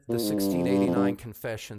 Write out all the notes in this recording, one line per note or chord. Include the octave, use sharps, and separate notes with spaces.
A#2
G#2
G2
F2
G2
F2
G2